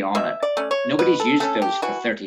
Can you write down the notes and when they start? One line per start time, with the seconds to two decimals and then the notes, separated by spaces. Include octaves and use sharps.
0.15 B2 E5
0.43 D5
0.57 A3 C#4
0.71 C#5
0.99 B2 B4
1.20 A4
1.40 A3 C#4 A4
1.62 G4
1.82 E3 F#4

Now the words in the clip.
on it nobody's used those for 30